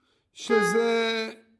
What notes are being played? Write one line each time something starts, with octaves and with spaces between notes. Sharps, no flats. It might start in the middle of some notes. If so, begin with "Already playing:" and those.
G#4